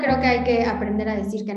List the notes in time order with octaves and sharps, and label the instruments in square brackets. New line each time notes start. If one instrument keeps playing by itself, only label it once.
[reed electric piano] D#2 B3 G5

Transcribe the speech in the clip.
creo que hay que aprender a decir que